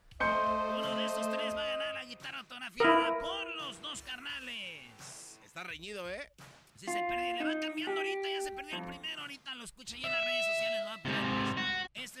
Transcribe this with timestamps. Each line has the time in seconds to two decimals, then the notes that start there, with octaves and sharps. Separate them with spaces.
0.20 A3 C5 D#5 C6 G6 C#7
2.80 E4 A#4
6.88 F4
7.40 D#4
7.87 G4
8.73 F2
10.04 E5
11.05 G#2 C3
11.57 F#4